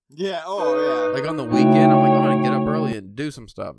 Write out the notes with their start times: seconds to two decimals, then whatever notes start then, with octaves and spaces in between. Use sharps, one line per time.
0.57 D#4 B4 C#6 D#6 G6
1.51 C#3 A3 D#4 E4 F#4 C#5 G5